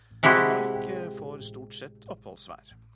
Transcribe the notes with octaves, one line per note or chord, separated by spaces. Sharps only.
C3 G#3 E4 F#4 G4